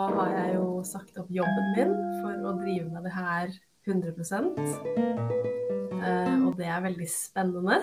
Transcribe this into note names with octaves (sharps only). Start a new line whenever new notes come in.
E3 G3 G#3 A#3 D#4
G3 F5 G#5
F4
D4
D3
D5
B4
A#3
A#2
B4
B4
G3
F#3
A#4
C4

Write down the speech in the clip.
har jeg jo sagt opp jobben min for å drive med det her 100 Eh, og det er veldig spennende.